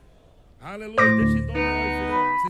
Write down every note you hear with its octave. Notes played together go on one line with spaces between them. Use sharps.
A2 C5 D6 A#6
D2
B3 D#4 C#7
B5